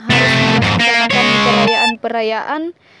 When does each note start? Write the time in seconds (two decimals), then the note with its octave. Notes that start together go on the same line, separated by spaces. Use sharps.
0.10 C3 A3
0.62 F2 G#2
0.80 A#3
1.10 G#3 C#5
1.68 A5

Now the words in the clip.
harus melaksanakan perayaan-perayaan